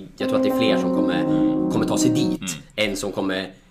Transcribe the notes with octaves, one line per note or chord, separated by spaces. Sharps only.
C4
C4
C4
F#3
C4
D#4
D#3
D#3
D#3
F#3
D#3
D#3
D#4
F#3